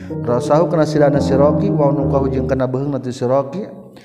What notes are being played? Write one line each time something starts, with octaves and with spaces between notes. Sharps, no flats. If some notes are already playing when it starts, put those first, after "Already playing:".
Already playing: F#2
D#3 A#4
D#3 A4
D#3
D#3
D#3
D#3
F2
D#3
D#3
D#3
C#3
D#2
D#2
D#2